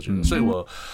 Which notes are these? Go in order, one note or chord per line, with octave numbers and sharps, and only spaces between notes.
C4
A#3